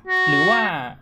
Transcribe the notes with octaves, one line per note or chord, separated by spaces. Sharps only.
F#4